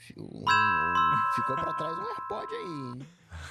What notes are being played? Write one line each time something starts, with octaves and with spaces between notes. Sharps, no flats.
B5 C6 E6 G6 G#6 E7
C6 E6